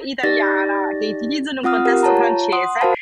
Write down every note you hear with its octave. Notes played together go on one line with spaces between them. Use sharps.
D#4 G4 D5 A6 A#6
C4 F4 F#5 D#6 F6
F4 G4 A#4 F#5
F4 C#5 A5 A#5
F#5 C6 D#6
F#4 A#4 C5 F5 A5 B5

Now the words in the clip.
italiana che utilizzo in un contesto francese